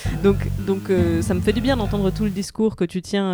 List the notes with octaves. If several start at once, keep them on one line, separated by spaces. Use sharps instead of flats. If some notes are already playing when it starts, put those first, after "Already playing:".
D1 G#1 A2 E3
F#1
G#2
A#1 E2 G2 A3
E1 F2 A#2
G#1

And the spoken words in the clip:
Donc, donc euh, ça me fait du bien d'entendre tout le discours que tu tiens